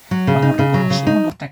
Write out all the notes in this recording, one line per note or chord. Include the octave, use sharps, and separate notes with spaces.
F#3
C#3
D#4
C#3
F#3
C#3
D#4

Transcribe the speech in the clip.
cuando reconocemos nuestra